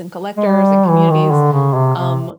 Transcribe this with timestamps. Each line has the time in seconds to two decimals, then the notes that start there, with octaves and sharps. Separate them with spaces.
0.37 G#3
0.46 G3
0.89 E3
1.10 D#3
1.31 D3
1.53 C#3
1.74 C3
1.95 C3